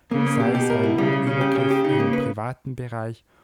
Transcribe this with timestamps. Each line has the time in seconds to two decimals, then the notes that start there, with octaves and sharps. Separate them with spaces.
0.11 C#3 A#3
0.26 A#3
0.40 B2 G4
0.55 G4
0.70 A#4
0.83 E4
0.98 C#3 G3
1.13 G3
1.27 C#3 C#4
1.41 G4
1.55 C#3 C#4
1.70 G4
1.84 C#3 D#4
2.00 A#3
2.13 B4